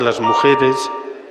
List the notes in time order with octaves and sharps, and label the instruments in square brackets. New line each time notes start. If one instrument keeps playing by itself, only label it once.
[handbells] A#5 D6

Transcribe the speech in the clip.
las mujeres